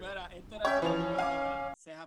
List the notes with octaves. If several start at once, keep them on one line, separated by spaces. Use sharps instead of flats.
C#4 C#5 E5 G5
E3 F3 C#4 F7
F5 G#5 D6